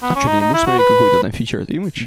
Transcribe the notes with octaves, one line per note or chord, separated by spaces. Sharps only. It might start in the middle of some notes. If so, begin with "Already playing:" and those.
B3
C#4
D#4
D#4
E4
F#4
B4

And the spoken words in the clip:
А что, ты не будешь смотреть, какой у тебя там featured image?